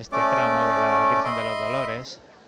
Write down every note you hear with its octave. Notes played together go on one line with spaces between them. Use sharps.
A3 C#4 D5 D6
D#5 E5 B5 C6